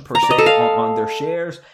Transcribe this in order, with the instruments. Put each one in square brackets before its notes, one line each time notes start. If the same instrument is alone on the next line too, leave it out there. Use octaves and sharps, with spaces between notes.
[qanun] A#5
D5
D#5
A4
F5